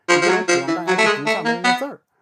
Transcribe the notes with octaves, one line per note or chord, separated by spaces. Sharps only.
F3
F3
F#3
F3
E3
F#3
A3
G#3
A3
A#3
B3